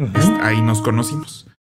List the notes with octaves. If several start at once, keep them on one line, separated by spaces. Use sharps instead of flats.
D#4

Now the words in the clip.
ahí nos conocimos.